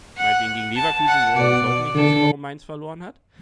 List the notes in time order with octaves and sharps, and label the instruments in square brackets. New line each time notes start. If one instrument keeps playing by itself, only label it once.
[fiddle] F#5
A5
F#5
[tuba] B2 [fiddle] D5
[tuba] D3 [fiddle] A4